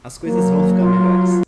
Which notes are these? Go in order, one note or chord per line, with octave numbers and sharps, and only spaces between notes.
F#3 A#3
F4